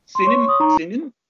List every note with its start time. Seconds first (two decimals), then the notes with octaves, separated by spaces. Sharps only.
0.15 C6
0.27 C#5 C#6
0.48 D#6
0.60 D#4 A#5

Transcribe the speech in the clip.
senin senin